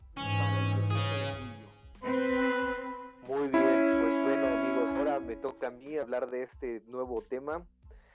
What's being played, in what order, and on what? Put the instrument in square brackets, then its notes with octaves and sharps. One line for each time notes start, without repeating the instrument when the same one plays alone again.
[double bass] G#2 E3 [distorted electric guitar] C#4
[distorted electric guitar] C#4 G#4
[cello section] C4 [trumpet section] B4
[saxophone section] C#4 [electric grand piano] E4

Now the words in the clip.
para el 18 de julio. Muy bien, pues bueno amigos, ahora me toca a mí hablar de este nuevo tema.